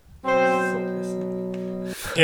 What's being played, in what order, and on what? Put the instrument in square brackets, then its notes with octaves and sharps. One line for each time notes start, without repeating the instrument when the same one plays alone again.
[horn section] B2 F#3 C4 C5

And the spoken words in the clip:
そうですね。在。